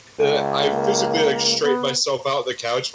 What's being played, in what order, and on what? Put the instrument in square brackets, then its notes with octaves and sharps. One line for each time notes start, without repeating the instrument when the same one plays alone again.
[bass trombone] C#2
[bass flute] A#3
B3